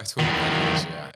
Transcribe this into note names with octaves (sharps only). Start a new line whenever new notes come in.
E2 D#3